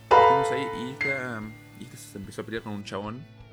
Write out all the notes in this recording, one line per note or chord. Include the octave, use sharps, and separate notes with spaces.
G4 A4 B4 F5 A#5 B5
C7